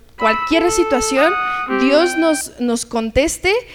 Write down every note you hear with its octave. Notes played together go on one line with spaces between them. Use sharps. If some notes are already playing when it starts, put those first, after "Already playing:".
B5 E6
A4
F#5 D#6
C4 G4
G5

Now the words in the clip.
cualquier situación, Dios nos, nos conteste